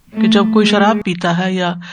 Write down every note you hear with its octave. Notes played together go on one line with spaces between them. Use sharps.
A3
G#3